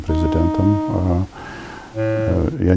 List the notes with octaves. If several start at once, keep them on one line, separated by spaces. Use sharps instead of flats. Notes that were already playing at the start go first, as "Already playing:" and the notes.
D#4
A2